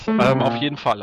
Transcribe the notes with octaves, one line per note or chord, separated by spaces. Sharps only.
A3
G3
C3
A#2